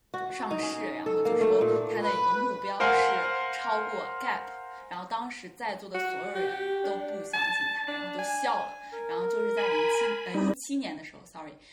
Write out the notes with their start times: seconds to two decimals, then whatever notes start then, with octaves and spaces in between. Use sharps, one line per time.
0.14 F#4
0.51 D#4
0.63 C#4
1.06 A4
1.25 A#3
1.41 A3
1.61 A#2
2.02 B4
2.80 A#4 C5 F5 F#5 G#5
5.95 F#4
6.35 G4
6.84 D4
7.34 A5
7.88 D4
8.19 G#5
8.93 A#4
9.57 G#5 B5
10.34 G3 D#4 E4